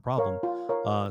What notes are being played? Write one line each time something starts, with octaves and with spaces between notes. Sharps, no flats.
A#4 C#5 F5
F4
A#4 C#5 F5